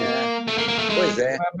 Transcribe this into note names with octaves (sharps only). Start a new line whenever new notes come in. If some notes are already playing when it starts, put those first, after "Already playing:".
Already playing: A#3
A3
A#3
A#3
A3
G#3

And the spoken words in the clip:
É. Pois é.